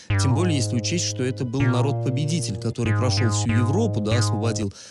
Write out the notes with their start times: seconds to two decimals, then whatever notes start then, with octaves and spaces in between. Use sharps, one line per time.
0.10 G#2
0.14 G2
0.31 A#2
0.35 G#2
1.60 A#2
2.86 G#2
3.07 G2
3.17 G#2
3.49 G#2
4.11 G#2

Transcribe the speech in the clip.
Тем более, если учесть, что это был народ-победитель, который прошел всю Европу, да, освободил,